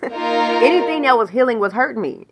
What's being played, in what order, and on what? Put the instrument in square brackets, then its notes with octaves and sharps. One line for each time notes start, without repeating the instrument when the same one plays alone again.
[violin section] A#3 D#4 F4 A#4